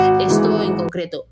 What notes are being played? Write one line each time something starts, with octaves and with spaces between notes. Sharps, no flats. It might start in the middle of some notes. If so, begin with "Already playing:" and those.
Already playing: G#1 F#4
G#2 E3 G#3